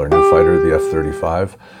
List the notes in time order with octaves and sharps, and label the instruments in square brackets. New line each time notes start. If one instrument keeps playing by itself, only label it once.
[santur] G4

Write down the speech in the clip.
our new fighter, the F-35.